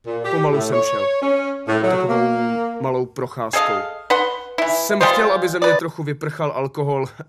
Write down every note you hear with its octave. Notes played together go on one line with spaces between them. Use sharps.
A#2
G4
A2
C#5
C#4
A2
F#3
A#3
G#4 A4 D#5 F5
B4 F#5 C6
E3 E4
G3 G#3 F4 C5
B4 D5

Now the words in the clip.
Pomalu jsem šel. Takovou malou procházkou. Jsem chtěl, aby ze mě trochu vyprchal alkohol,